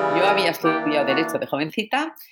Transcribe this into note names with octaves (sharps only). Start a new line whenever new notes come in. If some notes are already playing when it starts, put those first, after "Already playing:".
Already playing: C#3 E3 G3
A#4
E3 A#3 D4 G4
F#4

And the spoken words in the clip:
Yo había estudiado Derecho de jovencita,